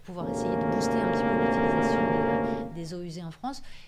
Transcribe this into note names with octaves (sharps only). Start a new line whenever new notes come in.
G#1 D2 C3 A3 A#3 C#4